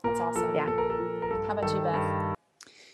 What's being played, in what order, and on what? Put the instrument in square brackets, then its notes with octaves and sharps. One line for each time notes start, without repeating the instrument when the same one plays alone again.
[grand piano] A#2 A#4
F3 A4
A#2 A4
A#4
A4
F3
A#4
G2 A4
D#3 G3 A4
G2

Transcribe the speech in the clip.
That's awesome. Yeah. How about you, Beth?